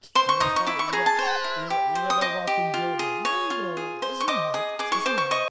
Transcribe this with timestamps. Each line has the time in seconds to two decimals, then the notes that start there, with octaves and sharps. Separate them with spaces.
0.15 C5 C6
0.29 C#6
0.40 D#4 D#6
0.56 C#6
0.66 E4 D6
0.79 C#6
0.93 G#4 A#5
1.06 A5
1.19 C5
1.44 E4
1.70 G4
1.95 C5
2.10 D#6
2.21 D#5 D6
2.47 G4
2.74 F4
2.99 G#4
3.25 C#5
3.50 F4
3.77 G#4
4.02 C5
4.20 C#6
4.28 D#5 D6
4.54 G#4 D#6
4.79 G#4 D6
4.92 C#6
5.06 C5 D6
5.18 C#6
5.31 D#5 C#6